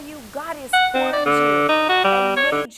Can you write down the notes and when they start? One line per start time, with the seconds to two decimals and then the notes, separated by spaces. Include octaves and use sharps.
0.73 F#5
0.94 C4
1.13 D5
1.26 D3
1.69 D#4
1.89 F#4
2.04 G3
2.36 C#5
2.52 D3